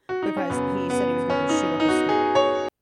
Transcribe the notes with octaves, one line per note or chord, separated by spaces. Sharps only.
F#4
D#4
C#4
F#2 C#3 B3
B3
C#4
D#4
D#4
F#4
G#4
C#5